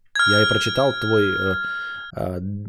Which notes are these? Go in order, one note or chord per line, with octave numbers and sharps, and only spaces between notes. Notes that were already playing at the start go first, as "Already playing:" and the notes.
F6 G#6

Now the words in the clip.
Я и прочитал твой, э, э,